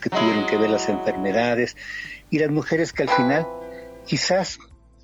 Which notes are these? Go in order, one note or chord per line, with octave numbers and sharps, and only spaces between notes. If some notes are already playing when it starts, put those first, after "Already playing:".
F#3 G#3 E4
E3 F3 C4 B4